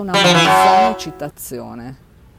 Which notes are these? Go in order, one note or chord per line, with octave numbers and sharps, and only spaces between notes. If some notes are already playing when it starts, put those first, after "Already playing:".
G3
F3
E3
F#2